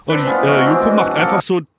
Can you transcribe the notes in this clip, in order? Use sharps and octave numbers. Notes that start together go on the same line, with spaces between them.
C4 D4 B4
G#3 B3 D#4 F4
A3 F#4 A#4
E3 G#3 C4 D4
F#2 F#5
A#3 A4 D#5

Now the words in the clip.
Äh, und äh, Joko macht einfach so